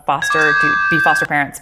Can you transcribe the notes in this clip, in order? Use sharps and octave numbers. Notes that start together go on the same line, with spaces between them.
G#6
D6
G6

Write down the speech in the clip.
foster to be foster parents.